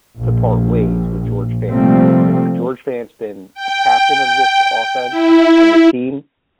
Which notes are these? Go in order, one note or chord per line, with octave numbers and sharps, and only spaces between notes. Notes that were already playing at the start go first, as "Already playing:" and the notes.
A#1
C3 F3 G3 A3 A#3 C4
G5
E4